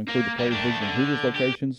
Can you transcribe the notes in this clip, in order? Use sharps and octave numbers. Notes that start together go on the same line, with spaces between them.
A#3
G3
A3 D4
D3
G4